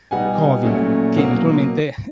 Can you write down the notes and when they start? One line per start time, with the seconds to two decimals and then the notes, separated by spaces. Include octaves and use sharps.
0.11 B2 G3 B3 D#4 F#5 G#5
0.63 A#2 F#3 A3 C#4
1.16 B2 F#3 A#3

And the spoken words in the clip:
eh, Covid, che naturalmente,